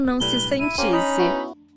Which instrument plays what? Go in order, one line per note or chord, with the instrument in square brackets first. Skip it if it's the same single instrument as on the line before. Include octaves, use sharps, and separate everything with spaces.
[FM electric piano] B1 A2 G3 [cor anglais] B4 [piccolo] G7
[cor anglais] E4 [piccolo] D#7
[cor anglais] A#3 [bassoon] C#4 [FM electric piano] G4 C5
[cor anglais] D#4 [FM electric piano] D#5 [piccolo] B5
[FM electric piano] B3 E4 F#4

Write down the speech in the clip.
não se sentisse